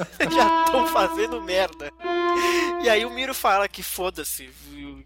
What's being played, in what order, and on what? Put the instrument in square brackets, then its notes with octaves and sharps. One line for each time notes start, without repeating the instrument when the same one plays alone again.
[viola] E4
F4